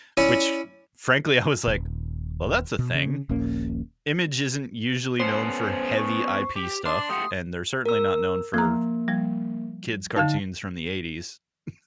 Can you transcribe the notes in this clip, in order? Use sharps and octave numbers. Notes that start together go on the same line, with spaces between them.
C#4 E4 C#5 D5
D#1
B2
C#3
D#1 A#1 A#3 C#4
B3 C#4 A4 C5
C#6
G4
D4 C6 D6
A3 G4 F#5 D#6
A#4 E6
F3 A#3 A#5
F3 G3
D3 D#4 F5 A5